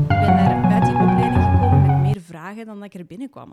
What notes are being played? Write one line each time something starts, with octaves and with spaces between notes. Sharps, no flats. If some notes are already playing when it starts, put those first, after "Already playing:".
Already playing: D3
G2 F5
F#3 F#5
B2 G#5
F#3 G#5
B2 G#5
F#3 G#5
G5
B2 G#5
F#2 G#5
F#2
G5
C#3
F#5